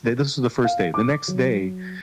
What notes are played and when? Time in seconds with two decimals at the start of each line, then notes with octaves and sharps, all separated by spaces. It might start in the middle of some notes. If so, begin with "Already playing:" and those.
0.64 F5
0.94 D6
1.28 F#3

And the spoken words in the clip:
day, this is the first day. The next day,